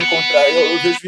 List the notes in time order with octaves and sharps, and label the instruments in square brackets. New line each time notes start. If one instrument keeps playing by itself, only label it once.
[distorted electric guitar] B3 F#5